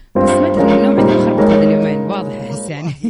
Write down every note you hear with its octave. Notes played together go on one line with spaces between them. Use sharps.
G2 G3 C4 F4
G#3 C#4 F4 A#4 C#5
A#2 G3 C4 D#4
G#3 D#4 A#4 C#5